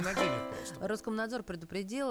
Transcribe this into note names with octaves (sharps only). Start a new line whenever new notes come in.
C4 E4 D5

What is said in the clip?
наденет просто. Роскомнадзор предупредил